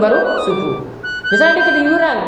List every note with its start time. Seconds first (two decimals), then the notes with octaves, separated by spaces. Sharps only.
0.11 G6
0.24 F#6
0.37 D#6
0.50 D6
1.03 F#6
1.23 F#6
1.30 G6
1.58 G6
1.84 G6